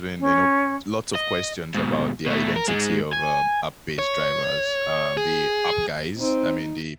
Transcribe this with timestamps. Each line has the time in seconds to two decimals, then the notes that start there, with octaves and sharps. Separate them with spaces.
0.19 C#4
1.15 D#5
1.75 G#2 B2
2.26 B2 A3
2.56 A#4
2.68 G#2 G#3
3.13 G#5
3.99 C#5
5.17 G#4
6.18 C4 D#4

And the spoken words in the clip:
been, you know, lots of questions about the identity of um, app-based drivers. Um, the app guys, I mean, the